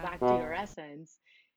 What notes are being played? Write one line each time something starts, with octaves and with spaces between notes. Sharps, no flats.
B2